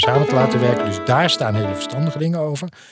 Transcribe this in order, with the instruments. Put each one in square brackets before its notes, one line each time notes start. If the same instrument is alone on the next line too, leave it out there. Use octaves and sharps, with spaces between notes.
[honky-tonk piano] A4
G#4
B3
A3
A3
D4
E4
E4
D4